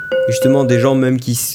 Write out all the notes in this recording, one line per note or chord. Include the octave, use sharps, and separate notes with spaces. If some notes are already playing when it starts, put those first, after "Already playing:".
Already playing: F#6
C5
C5
C5